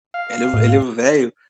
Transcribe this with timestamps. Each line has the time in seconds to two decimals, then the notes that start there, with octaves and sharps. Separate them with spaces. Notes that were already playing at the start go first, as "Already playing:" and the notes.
0.14 F5
0.54 A2